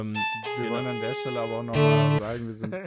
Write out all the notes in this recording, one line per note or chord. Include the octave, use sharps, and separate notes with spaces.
A5
G#4
A2 D3 A3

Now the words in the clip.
Ähm, wir genau. wollen an der Stelle aber auch nochmal sagen, wir sind